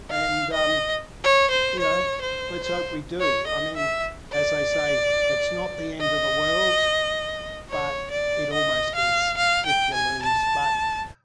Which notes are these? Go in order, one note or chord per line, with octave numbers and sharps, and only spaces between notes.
F5
D#5
C#5
C5
C#5
C5
C5
C#5
D#5
E5
D5
D#5
C#5
D5
D#5
F5
F5
G5
G#5
A5